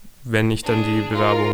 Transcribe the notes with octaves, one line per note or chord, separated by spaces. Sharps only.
D4 G#4
F4 A#4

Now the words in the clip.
wenn ich dann die Bewerbung